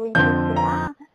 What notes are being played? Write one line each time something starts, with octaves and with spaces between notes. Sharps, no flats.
F2 D3 F3 C4 G6
A#5